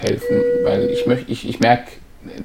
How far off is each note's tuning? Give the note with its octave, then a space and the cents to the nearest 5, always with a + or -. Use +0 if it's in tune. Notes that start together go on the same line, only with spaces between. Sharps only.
B4 -30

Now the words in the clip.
helfen? Weil ich möchte, ich, ich merke,